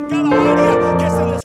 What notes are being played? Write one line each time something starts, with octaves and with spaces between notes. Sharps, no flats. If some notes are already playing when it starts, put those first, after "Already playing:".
Already playing: D4
D3
F3 A4 C5
A#4 D5
F3
A#4 D5
F2
F2
A#2